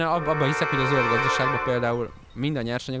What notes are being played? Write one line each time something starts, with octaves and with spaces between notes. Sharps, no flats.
D4 F#4 A4 A#4 C5 D6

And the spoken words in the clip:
ab- abban hiszek, hogy a zöld gazdaságban például mind a nyersanyag,